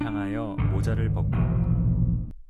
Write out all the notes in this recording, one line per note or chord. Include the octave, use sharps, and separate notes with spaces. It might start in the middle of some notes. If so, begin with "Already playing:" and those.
D4
G#1 C#2 D3
E1 A#1 G#2 B2